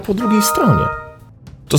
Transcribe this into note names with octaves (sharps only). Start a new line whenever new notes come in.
A#4 D#5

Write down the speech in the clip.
po drugiej stronie. To